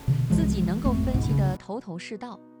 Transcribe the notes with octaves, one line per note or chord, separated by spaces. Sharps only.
B2 D3
C2 E3 F3 G#3
G#1 F2 A3 C4
C#2 G#2 B2
C#3